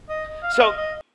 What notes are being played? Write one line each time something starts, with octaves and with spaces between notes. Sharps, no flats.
D#5
F5
F5
D#5
D#5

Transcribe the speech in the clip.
So,